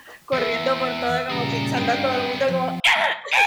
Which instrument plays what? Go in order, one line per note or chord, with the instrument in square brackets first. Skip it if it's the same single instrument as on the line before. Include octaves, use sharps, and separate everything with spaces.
[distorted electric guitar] E2 [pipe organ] E5
[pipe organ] A#2 C#3 G3 [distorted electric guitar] G#4 A#5
[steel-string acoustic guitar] G2 D4 E4 [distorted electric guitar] C4 G#4 [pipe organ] G5
[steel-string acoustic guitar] F3 [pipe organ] C4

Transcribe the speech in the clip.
corriendo por todo, como pinchando a todo el mundo, como